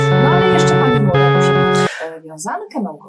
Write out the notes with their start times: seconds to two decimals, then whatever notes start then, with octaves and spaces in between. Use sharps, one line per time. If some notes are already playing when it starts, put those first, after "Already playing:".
Already playing: C#3 A4
0.11 F#3
0.32 F#3
0.53 C#3
0.73 C#3
0.94 C#3
1.14 C#3 G#4
1.35 F#3
1.55 F#3